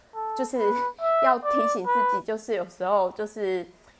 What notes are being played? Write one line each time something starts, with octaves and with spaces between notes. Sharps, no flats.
A4
B4
E5
D5
B4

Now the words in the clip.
就是要提醒自己，就是有时候就是，